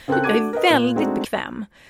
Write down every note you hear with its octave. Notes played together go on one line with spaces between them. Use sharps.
C#3 C4 A4 A#4 G5 F#6
D4 F#4 A4 D6 G#6 D#7
A#4 B4 D#5
A#2
G#3 A3 C4 D4 D#4 F#4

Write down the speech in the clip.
Jag är väldigt bekväm.